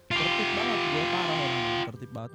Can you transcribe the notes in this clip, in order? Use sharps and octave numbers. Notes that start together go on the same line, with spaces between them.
F4 G4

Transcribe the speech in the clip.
Tertib banget gue, parah orangnya, tertib banget.